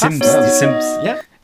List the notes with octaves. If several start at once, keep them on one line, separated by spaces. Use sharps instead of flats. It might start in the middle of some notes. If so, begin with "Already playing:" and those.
B3 D#4 F#4 C#5
D#5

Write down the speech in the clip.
Sims, ne? also, die Sims. Ja,